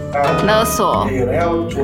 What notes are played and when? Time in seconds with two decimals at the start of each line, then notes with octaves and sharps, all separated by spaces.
0.24 E2 D3 B4 D#5 A5 D#6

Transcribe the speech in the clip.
勒索，有人要。